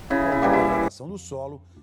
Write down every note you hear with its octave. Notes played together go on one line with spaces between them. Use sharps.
C#3 E4
E4
E3 G3 A#3
E4